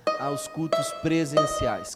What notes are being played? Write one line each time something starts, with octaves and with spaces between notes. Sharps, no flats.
D#5
E5
D#5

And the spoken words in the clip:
aos cultos presenciais.